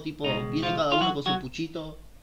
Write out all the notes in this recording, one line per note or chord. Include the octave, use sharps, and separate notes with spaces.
C#2 B2 G#3 D#4
F3 F4
F4
F#3 F#4
F#3 F#4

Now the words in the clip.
tipo, viene cada uno con su puchito.